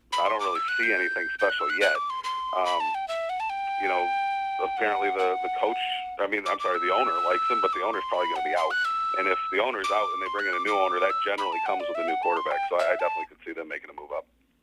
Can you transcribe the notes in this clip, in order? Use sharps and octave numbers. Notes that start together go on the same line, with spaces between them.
B5
C6
D6
E6
F#6
G6
G6
F#6
E6
F#6
F#6
D6
C6
C6
B5
A5
G5
E5
F#5
A5
G5
F#5
F#5
D6
D6
E6
D6
C6
B5
F#5
C6
F#6
E6
D6
C6
F#6
D6
D6
E6
B5
A5
F#5
D5
E5
F#5
A5
C6
G5
E5
A5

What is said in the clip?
I don't really see anything special yet. Um, you know, apparently the the coach. I mean, I'm sorry, the owner likes him, but the owner's probably going to be out. And if the owner's out and they bring in a new owner, that generally comes with a new quarterback. So I, I definitely could see them making a move up.